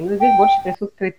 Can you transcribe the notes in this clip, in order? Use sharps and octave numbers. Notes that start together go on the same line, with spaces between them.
G5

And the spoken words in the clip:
но здесь больше присутствует